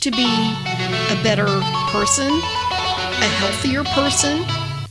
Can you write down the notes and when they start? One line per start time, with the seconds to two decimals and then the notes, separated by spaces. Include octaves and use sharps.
0.13 F#4
0.24 C#3 F#3 A4
0.65 B2 E3 F#4
0.80 F#3
0.92 A3
1.06 C#3 F#3
1.47 A4
1.62 A4
1.75 C#5
1.88 F#2 C#5
2.29 E2 B4
2.44 A4
2.56 B4
2.70 F#2 F#4
2.78 A4
2.85 F#4
2.98 F#3
3.11 F#2 B3
3.22 A3
3.31 F#3
3.41 A3
3.53 E2 A2
3.86 F#4
3.94 E4
4.07 F#4
4.21 A4
4.35 A2 C#3
4.49 E4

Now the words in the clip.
to be a better person, a healthier person,